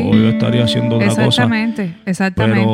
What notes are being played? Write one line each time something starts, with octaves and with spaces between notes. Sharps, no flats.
A3 D4